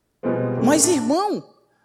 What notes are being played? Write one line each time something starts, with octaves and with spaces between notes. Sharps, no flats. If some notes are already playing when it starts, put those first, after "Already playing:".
B2 F3 G3 G#3 B3 C4
F2 C#3 A3 A#3
A#1 D4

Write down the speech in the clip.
Mas, irmão,